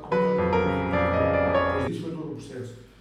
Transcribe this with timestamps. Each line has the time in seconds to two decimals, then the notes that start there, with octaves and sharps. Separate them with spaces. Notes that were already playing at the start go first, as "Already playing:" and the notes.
0.11 F#3 B4
0.38 F2
0.53 A#4
0.66 C#3
0.92 F2 D5
1.13 D#5
1.20 C#3
1.33 D5
1.46 F2
1.54 C#5